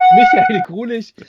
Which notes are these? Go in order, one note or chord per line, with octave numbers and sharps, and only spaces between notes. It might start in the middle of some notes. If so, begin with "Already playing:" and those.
Already playing: F#5